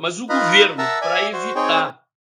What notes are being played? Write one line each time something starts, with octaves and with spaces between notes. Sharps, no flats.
D#4 F4 B4 D#5 A#5 B5
A#4 E5 F#5 A5 A#5 E6
D5 E5 G#5
F#4 C5
C4 D#4 G#4 C#5 G5